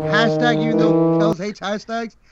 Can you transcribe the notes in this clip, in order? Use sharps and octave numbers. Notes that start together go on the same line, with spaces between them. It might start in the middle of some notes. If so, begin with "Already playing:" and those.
Already playing: D#3
E3